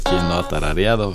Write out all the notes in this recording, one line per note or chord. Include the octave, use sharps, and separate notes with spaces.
C#4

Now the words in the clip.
¿Quién no ha tarareado?